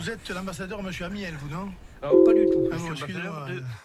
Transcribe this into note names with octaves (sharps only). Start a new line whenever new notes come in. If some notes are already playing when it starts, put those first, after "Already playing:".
E4 F#4 G#4 C5